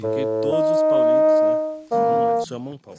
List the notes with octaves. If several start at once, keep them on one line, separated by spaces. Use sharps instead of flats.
A2
D#4
A#3